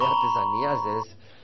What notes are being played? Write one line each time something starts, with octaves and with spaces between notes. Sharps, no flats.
A#5 B5 C#6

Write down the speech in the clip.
de artesanías es,